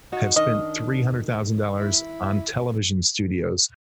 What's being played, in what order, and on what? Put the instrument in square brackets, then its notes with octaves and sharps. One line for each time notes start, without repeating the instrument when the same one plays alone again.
[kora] D#4 [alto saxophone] F#4
[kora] D#3 [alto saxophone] D4 [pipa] D#5
[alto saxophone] E4